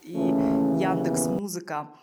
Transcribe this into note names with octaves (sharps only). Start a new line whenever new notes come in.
D#2 C#3 E3 A3 C#4
B3